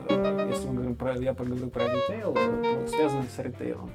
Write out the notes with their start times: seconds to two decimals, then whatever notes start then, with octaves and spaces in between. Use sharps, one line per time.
0.09 G3 C#5
0.24 D#5
0.38 D#5
0.51 C#5
1.79 C#5
1.87 D#5
1.95 C#5
2.35 A#3 C5
2.64 A#4
2.93 A#4
3.06 G#4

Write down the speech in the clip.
Э, если мы говорим про, я поговорю про ритейл, э, связанные с ритейлом.